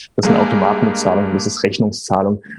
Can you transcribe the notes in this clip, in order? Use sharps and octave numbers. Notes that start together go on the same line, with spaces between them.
G2 G#3 A#3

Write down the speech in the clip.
das sind Automatenbezahlung, das ist Rechnungszahlung,